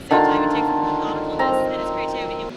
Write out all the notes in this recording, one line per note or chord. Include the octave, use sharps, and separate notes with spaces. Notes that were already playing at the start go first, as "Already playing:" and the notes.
D3 D#3 F4
C4 A#5